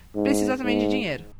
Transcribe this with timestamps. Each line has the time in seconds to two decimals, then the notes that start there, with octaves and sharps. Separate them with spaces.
0.16 G#2
0.64 G#2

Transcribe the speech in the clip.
Precisa também de dinheiro.